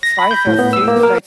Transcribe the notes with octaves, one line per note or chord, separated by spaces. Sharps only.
A#6
B5
G6
A2
B3
E6
A#3
A#4